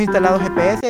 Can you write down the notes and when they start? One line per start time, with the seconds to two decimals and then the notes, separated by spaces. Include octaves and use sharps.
0.07 G3
0.24 G3
0.40 F4
0.56 A2